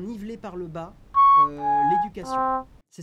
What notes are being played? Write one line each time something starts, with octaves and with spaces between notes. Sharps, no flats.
C#6
G#5
C4